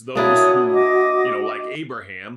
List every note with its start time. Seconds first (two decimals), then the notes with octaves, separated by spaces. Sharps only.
0.15 A#3 D4 E4 F#4 C#5 D#6
0.74 D#5 D6